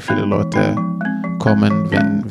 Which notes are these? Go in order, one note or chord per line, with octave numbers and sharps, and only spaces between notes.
G#3 B3 D#4
E3
G#3 B3 D#4
F3
G#3 C4
F3
G#3 C4
E3
G#3 C#4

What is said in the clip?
viele Leute kommen, wenn,